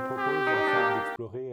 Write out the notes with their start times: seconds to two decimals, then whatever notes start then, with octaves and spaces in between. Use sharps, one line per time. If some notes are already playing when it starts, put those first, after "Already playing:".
Already playing: C4
0.18 G4
0.47 D#4
0.58 D#4
0.67 D4
0.76 A#3